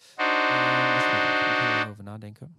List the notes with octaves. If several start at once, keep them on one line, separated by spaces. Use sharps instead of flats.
D4 D#4 F#4 C5